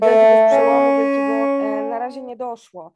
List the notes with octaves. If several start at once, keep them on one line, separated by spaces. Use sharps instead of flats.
A3
C#4